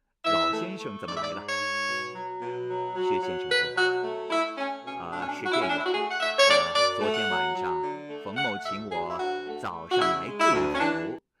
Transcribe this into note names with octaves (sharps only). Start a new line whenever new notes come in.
E3 E5
A3
A3
G#2 D5
E5
D5
G#2
C#5
G#2
B2
F#3
B2
F#3
F#3
F#3
B2 B4
F#3 F#4
A3
A3 E4
A3 C#4
B2 C#4
A3 D4
C#4
D4
F#3
F#4
E4
C#4
A2 D4
E4
F#4
A3 G#4
F#5
A3 E5
C#5
A2 D5
F#2 D5
A3
F#5
F#3
F#3
D3
A3
A3 F#5
D2 E5
F#3 G#4
E4
D2 F#4
A3
A3
F#4
C#3 E4
G#3
E4
D2
C#4
E3 D4